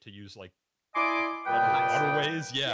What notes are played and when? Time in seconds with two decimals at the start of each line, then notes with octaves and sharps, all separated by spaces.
0.95 E4 D5 D#5 G#5 C6 D6
1.47 A#2 G3 B4 D#5 G5